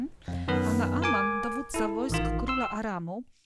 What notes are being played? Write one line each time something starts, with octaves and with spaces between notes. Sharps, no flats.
F2
F#2 D#3 B3 B4 B5
A#4 G#5 D6
E4 A4
A1 D#3 F4
C6 E6